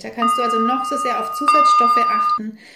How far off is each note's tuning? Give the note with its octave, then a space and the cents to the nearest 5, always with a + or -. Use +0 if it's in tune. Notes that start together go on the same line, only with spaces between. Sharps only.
D#6 -20
D#6 -45